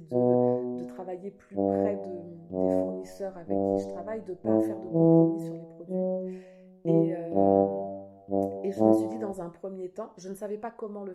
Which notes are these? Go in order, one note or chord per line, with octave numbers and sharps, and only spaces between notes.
B2
G2
F#2
G2
A2
E3
F#3
E3
G2
G2
A2